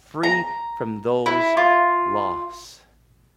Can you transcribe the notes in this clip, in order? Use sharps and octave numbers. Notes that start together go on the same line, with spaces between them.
A#5
E4
F4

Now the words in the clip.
free from those laws."